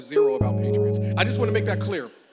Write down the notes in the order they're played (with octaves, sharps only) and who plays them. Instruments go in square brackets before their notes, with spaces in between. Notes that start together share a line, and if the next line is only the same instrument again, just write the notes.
[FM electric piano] G#4
[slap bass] G#2 F#3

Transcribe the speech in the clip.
zero about Patriots. I just want to make that clear.